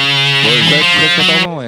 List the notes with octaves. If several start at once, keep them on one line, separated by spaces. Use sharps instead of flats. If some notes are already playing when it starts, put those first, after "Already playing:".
Already playing: C#3
D3
E3
F3
F#3